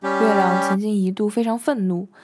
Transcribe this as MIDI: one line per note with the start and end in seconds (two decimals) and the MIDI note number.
0.03 0.73 55
0.03 0.73 61
0.03 0.73 67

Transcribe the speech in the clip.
月亮曾经一度非常愤怒，